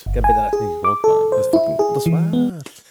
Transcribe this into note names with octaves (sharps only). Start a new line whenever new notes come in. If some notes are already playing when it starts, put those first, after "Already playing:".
G1
G#5
G#4
D6
A4
C5
E4
G#4
E3
B3